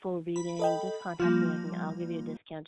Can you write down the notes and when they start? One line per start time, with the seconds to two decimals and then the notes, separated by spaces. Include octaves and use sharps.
0.36 B5
0.59 A4 D#5 G5
1.20 F3 G3 A#3 F4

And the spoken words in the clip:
full reading, just contact me. I can I'll give you a discount